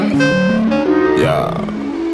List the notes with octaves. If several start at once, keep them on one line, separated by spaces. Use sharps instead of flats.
C5
C#4
F3 D#4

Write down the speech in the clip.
Yeah.